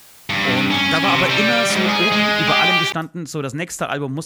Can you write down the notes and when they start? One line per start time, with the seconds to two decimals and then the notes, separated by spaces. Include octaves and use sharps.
0.30 G2
0.71 C#4
1.03 C3
1.30 G3
1.70 G#2
1.88 G#4
2.12 G#3
2.48 G4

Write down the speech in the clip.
Und da war aber immer so oben über allem gestanden, so das nächste Album muss